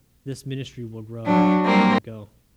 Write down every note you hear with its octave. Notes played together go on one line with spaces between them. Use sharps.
F#3 D4
G3 A#3 C4